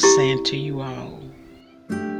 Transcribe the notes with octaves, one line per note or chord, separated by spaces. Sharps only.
E4 G4